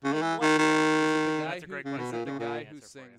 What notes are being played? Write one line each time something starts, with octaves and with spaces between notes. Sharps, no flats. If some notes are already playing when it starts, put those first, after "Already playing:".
C#3
D#3
E3
D#3
D#3
C#3
B2
A#2
C#3
A#2